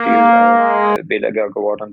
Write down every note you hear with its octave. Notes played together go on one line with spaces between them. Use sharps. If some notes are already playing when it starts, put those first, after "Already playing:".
Already playing: A#3
G#3